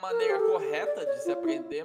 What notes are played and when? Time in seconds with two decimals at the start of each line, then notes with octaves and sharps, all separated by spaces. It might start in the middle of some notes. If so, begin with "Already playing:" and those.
0.10 A#4
0.20 A4
0.30 G4
0.40 A4
0.86 D5
1.06 C#5
1.25 F4
1.44 E4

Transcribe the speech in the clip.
maneira correta de se aprender,